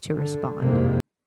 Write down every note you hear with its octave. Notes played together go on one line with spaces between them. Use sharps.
D3
C2 F2 G#2 C3 G#3 A#3